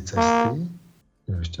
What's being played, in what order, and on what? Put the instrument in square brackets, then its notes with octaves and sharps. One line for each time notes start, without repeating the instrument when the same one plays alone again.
[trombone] A#3